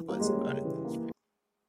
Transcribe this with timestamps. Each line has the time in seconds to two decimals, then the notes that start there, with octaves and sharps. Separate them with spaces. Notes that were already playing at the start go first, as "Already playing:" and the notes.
Already playing: E3
0.09 G3 A#3
0.19 G#3
0.27 G3 C#4
0.47 C#3
0.65 E3
0.84 A#3